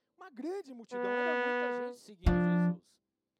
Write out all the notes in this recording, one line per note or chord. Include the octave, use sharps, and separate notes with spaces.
B3
F3 D4